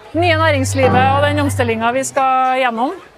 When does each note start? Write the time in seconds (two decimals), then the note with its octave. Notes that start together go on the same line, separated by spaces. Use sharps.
0.14 G2
0.83 B2 E3 G3 D#4 G5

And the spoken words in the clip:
nye næringslivet og den omstillinga vi skal gjennom?